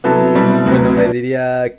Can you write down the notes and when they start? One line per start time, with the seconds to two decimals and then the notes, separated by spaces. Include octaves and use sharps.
0.04 C3 F#3 B3 E4 A4
0.35 B2 G3 C4 E4
0.66 D2 C3 F#3 B4
0.97 D4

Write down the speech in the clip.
bueno, le diría,